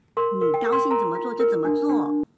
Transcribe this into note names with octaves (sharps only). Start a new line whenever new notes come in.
A#4 C6
A#4
G5
A#4
C6
A#4 A#5
F4
A#4
D4
D4